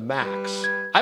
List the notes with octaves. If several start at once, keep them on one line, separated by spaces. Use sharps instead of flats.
G3 B4
G#6